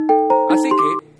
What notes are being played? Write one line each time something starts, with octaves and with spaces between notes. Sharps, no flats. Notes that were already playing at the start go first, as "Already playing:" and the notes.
Already playing: D#4
A4 G5
C5 A#5
D#4
G4 C6
D6